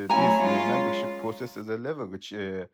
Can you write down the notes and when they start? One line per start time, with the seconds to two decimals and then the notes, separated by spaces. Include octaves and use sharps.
0.09 F#3 A3 C#4 E4 G#5 A#5
0.42 G#3 C#4 F4